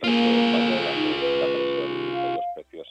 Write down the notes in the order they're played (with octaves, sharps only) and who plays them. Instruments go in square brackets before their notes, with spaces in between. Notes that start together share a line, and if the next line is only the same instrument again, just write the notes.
[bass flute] A#3 [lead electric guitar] F4 G#4
[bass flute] D#4
B4
F5